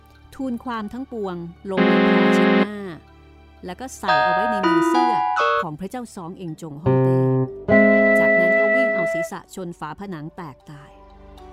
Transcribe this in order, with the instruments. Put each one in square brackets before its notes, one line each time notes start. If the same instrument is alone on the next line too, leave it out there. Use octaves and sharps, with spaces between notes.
[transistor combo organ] F#3 G#3 C4
[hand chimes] D#5 F#5 A#5 D#6 G6 G#6
E4 F4 B5 D#6
F#5 G#5 B5
A#4 D5 C#6 D#6 E6 F#6
[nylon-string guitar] C3
[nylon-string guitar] G#3 C4 [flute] E5